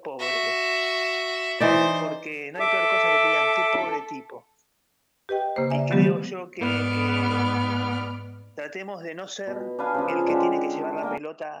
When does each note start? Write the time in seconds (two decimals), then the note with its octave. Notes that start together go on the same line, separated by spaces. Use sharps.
0.19 F#4 E5
1.60 E3 D#4 C5 D5
2.60 A4 E5 D6
5.29 G4 B4 D#5 G5
5.56 C#3 A#3 G4 C5
5.70 D5 E5 G#5
5.91 D#3 F#3 G#3 B3 G4
6.60 G#2 B3 D5 F6
9.47 B2
9.79 D4 B4 F5 G#5
9.94 C#3 F3 D4
10.27 D3 G#3 D4 G4
11.03 A#3 A#4 G5 G#5